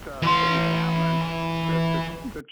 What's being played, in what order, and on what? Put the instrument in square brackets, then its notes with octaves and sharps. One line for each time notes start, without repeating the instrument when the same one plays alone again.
[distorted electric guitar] E3 C6